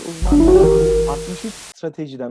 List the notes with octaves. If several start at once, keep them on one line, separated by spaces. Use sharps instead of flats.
G1
D4
G1 E4
F#4
G4
E3 A#4